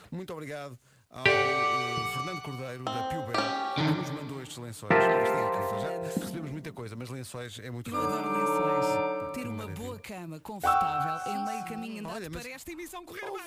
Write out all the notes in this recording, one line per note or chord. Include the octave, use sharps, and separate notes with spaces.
G4 A4 D5 F#5 D6
C4
C#4 G4
D3 D#3
F4 G4 A#4 C5 E5 A5
D3 F#3 D4 D#4 A4 D6
F#5 G5 C#6 E6